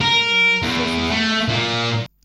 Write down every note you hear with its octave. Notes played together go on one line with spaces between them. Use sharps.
A#4
E2
A3
A#2